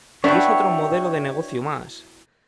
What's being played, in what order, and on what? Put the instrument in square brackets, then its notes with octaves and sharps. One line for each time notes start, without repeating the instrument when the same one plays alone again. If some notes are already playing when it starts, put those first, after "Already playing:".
[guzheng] B3 E4 F#4 [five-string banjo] D4 [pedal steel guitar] C#5 E5 G5